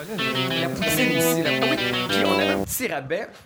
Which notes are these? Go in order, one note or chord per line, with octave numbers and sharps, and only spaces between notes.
C3 A3
F#3
E3
D#3 A3
B3
E3
C3 A3
A3
B2 G3
F#3
G2 G3
E4
D#4